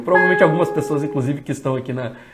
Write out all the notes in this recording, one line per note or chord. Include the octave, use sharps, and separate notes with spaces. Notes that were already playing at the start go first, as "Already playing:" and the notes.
G#4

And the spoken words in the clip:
Provavelmente algumas pessoas, inclusive, que estão aqui na,